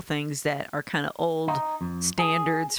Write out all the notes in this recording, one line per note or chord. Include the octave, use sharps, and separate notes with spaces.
D#4
F2
G#4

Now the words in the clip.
things that are kind of old standards